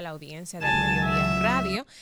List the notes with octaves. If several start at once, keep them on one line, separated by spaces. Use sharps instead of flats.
C#2 F#3 G#5 A5
E5